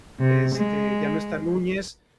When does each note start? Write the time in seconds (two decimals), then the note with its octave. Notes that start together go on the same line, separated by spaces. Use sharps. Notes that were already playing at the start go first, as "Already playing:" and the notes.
0.20 C3
0.56 G#3